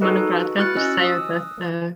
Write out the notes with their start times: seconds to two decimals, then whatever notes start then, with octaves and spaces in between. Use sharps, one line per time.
0.01 D#4 F#4 G#4 A4 B4 D#5
0.58 E4 F#4 F6 F#6 A6 C#7
0.77 C#4 D#5 E6 F#6
0.99 D#6 E6